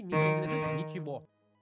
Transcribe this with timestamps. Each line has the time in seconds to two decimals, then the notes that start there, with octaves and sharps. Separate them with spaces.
0.12 D#3
0.46 D#3